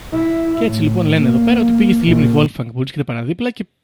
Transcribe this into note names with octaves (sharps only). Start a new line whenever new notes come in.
E4
A2
A#3
A#1